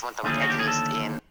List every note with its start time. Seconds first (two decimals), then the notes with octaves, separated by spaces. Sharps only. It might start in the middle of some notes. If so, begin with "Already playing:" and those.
0.23 D#2 D3 F3 A3 G#4
0.42 F#4
0.50 G4
0.59 G#4
0.67 A4